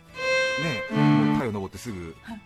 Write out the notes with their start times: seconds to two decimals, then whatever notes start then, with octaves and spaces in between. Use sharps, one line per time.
0.17 C5
0.90 D3 A3